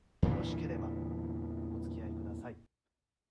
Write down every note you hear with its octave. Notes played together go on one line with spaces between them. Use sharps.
E2 A#2 D3 E3